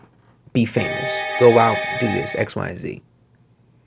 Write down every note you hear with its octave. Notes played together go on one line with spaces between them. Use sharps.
G4 D#5 G#5 A6 A#6 C#7